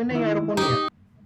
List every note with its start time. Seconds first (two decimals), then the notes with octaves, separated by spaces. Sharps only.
0.11 D#3 E4
0.57 D#4 G4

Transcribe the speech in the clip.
είναι η αεροπονία.